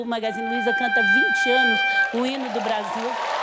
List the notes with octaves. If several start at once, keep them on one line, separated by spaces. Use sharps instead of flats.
G5
G5
G5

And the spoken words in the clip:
O Magazine Luiza canta 20 anos o hino do Brasil.